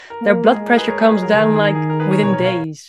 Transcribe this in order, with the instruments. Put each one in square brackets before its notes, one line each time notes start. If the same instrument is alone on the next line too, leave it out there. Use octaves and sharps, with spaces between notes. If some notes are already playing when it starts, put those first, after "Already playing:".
[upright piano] A#4
[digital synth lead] A#3
[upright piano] G#4
[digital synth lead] G#3 [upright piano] A#4
[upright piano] A#4
G#4 B4
A#4 C#5
G#4 B4
G#4
[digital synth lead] F#3 [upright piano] A#4
[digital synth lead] C#3 [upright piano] G#4
[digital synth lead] D#3
[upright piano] A#4
G#4
A#4
G#4
A#4
G#4 B4
A#4 C#5
[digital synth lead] B2 [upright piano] A#4 C#5
[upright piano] A#4 C#5
[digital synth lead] B2
[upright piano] C#5 F5